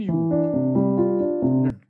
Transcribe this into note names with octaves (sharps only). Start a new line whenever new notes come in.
E3
D4
C3
G3
F4
D4
C3